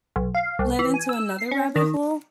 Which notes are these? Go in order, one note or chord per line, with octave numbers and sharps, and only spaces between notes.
B1
F5
C2
E3
G#5
E6
C7
C#4
D#3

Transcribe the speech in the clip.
led into another rabbit hole